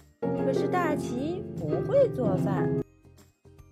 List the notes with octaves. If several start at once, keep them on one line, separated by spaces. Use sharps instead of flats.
F2 C3 F3 A#3 C#4 A#4
G#4
G4
F4
F#2 C#3 E3 A3
E1 D2 D3
G4
G1 F2 C3 E3
G#4